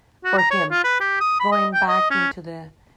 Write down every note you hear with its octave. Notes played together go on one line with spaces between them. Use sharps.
F#4
A#5
C#5
F4
B4
G4
D#6
B5
D#5
G5
D#5
C#4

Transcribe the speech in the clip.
for him going back into the